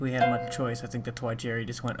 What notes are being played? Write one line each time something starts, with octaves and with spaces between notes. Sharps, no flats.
B4 C5 F5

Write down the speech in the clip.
we had much choice. I think that's why Gerry just went,